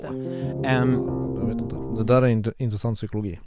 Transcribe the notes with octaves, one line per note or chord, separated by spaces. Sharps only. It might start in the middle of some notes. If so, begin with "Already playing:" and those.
Already playing: G4
C3
F3
C#2
C#2 G4
F3 G#4
G4
C3 F4
C2
C2
A#2
C2
C2
A#2